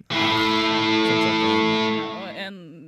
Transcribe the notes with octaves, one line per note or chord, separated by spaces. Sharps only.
A3 E4